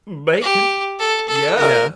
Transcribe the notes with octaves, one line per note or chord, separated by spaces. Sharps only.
G4
A4
A4
A#4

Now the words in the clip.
Bacon, Yeah, Yeah.